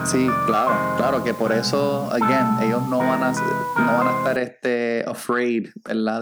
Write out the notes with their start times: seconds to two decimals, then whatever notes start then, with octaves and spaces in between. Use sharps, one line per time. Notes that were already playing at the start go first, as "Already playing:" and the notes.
Already playing: F2 C3 D#3 G#3
0.28 D5
0.67 F2 C3 D#3 G#3 C5
1.44 C2 B2 G#3
2.21 C2 B2 G#3 A4
2.99 E2 C3 E3 G#3 A#4
3.37 B4
3.75 E2 C3 E3 G#3 A#4
4.02 C5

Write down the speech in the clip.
sí, claro, claro que por eso, again, ellos no van a, no van a estar este, afraid, ¿verdad?